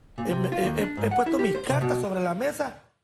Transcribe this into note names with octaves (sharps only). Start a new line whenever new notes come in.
A#2
C3
F4
D#2
D4
G#2
F#5
E4
G4
C5
C3
B2